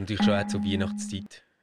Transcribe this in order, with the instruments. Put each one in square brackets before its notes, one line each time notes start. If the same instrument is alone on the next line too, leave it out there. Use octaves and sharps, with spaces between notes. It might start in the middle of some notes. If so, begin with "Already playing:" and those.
[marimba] G#3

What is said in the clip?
natürlich schon auch zur Weihnachtszeit.